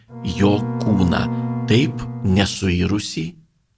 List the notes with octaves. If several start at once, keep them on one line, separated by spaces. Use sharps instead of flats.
B2 A#3